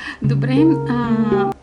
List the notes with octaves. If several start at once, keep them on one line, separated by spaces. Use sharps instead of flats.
C#3
A#4
A#3
G4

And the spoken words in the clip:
Добре, а,